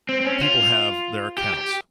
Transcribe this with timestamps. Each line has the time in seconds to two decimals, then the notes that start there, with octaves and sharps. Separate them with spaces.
0.09 C4
0.21 C4
0.25 C#4
0.41 F4
1.38 G4
1.54 G4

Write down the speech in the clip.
people have their accounts?